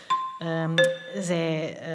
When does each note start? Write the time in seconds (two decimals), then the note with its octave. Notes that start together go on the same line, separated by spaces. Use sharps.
0.10 C6
0.78 C5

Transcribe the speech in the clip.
Um, zij